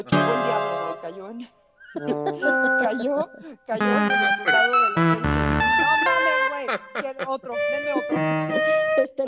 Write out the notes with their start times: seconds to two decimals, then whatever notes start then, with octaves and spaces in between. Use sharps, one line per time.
0.12 D3 F#3 G#4 C5 D5 E5 F5 G6
1.99 D3
2.42 C4 F#6
3.81 G#3
4.10 G5
4.48 F#5
4.73 E6
4.97 E3
5.24 D2
5.60 A5
6.06 C5
7.54 D5
8.11 D#3
8.53 D#5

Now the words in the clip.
Ajá. chupó el diablo, güey, cayó en... cayó, cayó en el excusado del Hotel Cecil. No mames, güey. quiero Otro, denme otro. Este